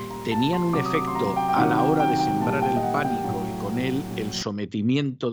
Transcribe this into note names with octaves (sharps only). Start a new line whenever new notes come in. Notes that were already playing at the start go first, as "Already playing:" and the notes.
Already playing: A#2 G3 C6
A#5
A5
C6
C3 F#3 D6
D#6
D6
C6
A#5
G5
G5
C3 D#3 F#3 F#5
G5
G5
G5
A#2 G3 A5
G5
D#5
F#5
G5
A2 F#3
A#2 F#3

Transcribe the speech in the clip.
tenían un efecto a la hora de sembrar el pánico y con él el sometimiento